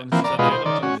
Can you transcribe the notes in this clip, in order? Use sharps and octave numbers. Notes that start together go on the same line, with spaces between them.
E3 F3 A#3 C4
D5 A#5
B2 G#3 F4 B4 D#5
C5
D#3 D5
C#4 F#4